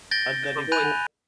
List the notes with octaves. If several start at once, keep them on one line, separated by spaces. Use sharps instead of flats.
G6 A6 A#6 D7 G7
G#5 B5 F#6 G6 D#7 F7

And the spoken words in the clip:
And That's then my boy. in four,